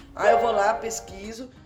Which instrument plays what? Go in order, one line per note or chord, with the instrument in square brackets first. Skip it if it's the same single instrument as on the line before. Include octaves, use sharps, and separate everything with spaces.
[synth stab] G#4 A#4 C#5 D5 F5 G5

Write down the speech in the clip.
Aí eu vou lá, pesquiso,